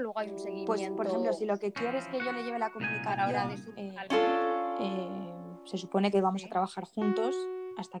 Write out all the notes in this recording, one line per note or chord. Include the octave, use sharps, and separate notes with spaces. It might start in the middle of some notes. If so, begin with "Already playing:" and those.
F#3 G3 E4
E3 F3 C4 C#4
F#4 F#5
C2 A#2 D#4 G#5
C#4 D4 F4 A4
F#4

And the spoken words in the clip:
luego hay un seguimiento. Pues, por ejemplo, si lo que quieres es que yo le lleve la comunicación, eh, eh, se supone que vamos a trabajar juntos hasta